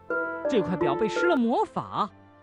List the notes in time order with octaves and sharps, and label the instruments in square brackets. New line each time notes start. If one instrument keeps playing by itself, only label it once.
[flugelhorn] E4 [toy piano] B4
[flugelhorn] D4 [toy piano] D5
[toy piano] F4 [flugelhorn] A4
[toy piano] B4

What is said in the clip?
这块表被施了魔法，